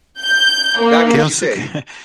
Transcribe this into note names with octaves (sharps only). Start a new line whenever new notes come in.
G6
A#3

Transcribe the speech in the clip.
Davide, che non, so, che,